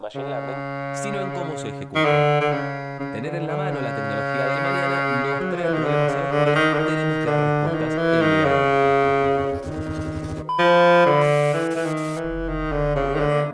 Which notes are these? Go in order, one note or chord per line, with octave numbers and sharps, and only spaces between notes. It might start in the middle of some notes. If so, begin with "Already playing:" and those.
C#3
D#3
D3
D3
C#3
C#3
D3
D3
C#3
F#3
F3
E3
D#3
D3
C#3
D3
D3
D#3
D3
D#3
D3
E3
D#3
E3
D#3
C#3
D#3
F3
D3
E3
E3
D#3
E3
D#3
D3
C#3
D#3
D3